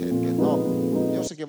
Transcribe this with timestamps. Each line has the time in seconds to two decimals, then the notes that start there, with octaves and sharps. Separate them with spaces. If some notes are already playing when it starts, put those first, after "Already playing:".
Already playing: F2
0.11 A#2
0.38 G#3 B3 D#4
0.65 F2 A#2
0.92 G#3 B3 D#4